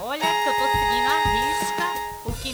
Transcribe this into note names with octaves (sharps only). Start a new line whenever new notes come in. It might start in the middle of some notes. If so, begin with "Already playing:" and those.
G#4 A#5